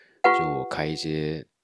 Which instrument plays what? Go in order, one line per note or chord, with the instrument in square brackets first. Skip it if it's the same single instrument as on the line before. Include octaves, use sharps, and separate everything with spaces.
[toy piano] F4 G4 B4 F#5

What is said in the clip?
就我开一些